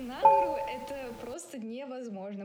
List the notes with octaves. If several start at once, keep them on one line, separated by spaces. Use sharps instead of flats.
C#5 A5